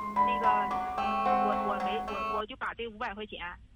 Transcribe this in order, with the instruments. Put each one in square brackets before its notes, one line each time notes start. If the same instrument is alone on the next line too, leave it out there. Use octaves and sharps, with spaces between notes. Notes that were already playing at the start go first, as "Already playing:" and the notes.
Already playing: [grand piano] C6
[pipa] D3 [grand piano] B5
[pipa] F#3 [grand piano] B5
[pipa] F#3 [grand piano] D6
[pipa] A3 [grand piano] G5
[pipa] C4 [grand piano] F#5
[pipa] F#3
F#3
A3